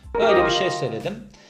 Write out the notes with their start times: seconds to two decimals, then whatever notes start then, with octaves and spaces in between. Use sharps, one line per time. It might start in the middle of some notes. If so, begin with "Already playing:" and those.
0.15 A#4
0.22 G4
0.29 D#5
0.37 F4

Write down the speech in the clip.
Öyle bir şey söyledim.